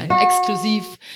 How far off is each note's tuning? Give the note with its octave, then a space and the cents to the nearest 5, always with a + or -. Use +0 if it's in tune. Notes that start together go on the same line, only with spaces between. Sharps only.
F#4 -30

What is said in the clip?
ein exklusiv,